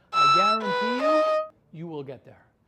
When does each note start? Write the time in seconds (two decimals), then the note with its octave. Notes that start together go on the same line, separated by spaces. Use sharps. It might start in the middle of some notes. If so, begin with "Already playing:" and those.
0.14 E6
0.62 B4
1.02 D#5